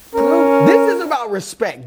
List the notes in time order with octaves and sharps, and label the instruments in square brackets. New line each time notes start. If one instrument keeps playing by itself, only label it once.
[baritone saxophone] C#4 [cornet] A#4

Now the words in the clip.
Bro, This is about respect.